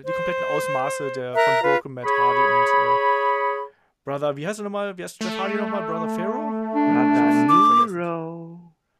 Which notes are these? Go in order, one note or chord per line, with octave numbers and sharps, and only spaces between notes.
C5
A#4 E5 A#5 F#6
F4 B4
G#4 C#5 B5
A3
D4
D6